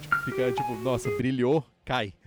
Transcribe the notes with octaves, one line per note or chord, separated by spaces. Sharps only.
F6
G4
G#5
F#4
G#4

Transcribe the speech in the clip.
Tipo, fica, tipo, nossa, brilhou, cai.